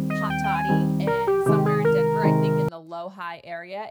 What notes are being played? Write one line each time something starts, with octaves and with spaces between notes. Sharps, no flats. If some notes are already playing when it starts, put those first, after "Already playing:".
Already playing: D#2 D#3 G3 C4
D#5
D#2 G5
G5
G#5
D#3 G3 C4
C2 A#4
G4
C3 D#3 G#3 G4
G#4
C2 A#4
C3 D#3 G#3